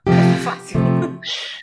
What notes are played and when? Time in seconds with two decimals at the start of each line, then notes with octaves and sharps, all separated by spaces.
0.07 C3 F3 A3 G4
0.75 C3 F3 A3